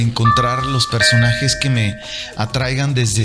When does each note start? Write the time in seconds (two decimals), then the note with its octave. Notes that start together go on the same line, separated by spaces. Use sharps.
0.25 D6 D#6 A6
1.00 D#5 G6 A6 A#6 D7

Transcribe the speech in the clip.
encontrar los personajes que me atraigan desde